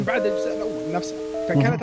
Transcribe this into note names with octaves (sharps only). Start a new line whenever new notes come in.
C5
D#4 D#5
A4
D#4
A4
D#4
A4
D#4
A4
D#4 E5
A4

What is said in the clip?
مم. بعد الجزء الأول نفسه فكانت.